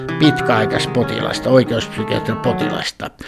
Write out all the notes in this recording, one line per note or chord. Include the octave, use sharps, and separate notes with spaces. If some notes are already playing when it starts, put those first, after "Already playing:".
Already playing: C3
E3
F#4
C3
C3
D#3
G#3
C#4
D#3
D#3
G#3
D#3
G#3
A3
D#3
A3
F#3
D#3